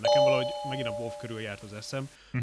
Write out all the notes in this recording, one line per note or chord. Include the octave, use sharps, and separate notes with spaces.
D5 G#5